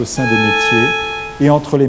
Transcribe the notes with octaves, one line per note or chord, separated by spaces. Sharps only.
A4 G#5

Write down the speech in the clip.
au sein des métiers et entre les